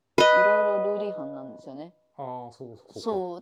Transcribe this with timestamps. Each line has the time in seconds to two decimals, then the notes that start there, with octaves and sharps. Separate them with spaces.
0.18 B4 D#5